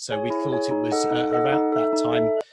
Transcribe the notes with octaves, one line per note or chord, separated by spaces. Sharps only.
G#4 C#5 G#5
E4
G#4 C#5 G#5
D#4
A4 D#5 F#5
D#4
A4 D#5 F#5
D#4
A4 E5
D#4
A4 E5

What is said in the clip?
So we thought it was uh, around that time